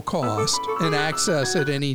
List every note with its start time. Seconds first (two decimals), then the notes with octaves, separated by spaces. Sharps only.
0.22 B3 E6
0.37 A4 D6
0.53 B5
0.68 A4 C#6
0.76 E6
0.83 G#4 D6
0.98 F#6
1.12 E6
1.28 F#6
1.43 F#4 G#6
1.58 F#6